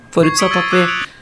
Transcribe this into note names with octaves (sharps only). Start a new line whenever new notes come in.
C#6 G#6 C7
D#6 B6 C#7 D7 F#7 G7
E6 G#6 A6 D#7
D6 E6 F#6 G#6 C7
C#7 D7 F7 F#7